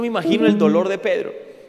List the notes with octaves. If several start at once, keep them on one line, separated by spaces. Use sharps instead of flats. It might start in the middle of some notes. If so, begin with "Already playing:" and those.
E4
A#3
D#4
G#3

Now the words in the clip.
me imagino el dolor de Pedro.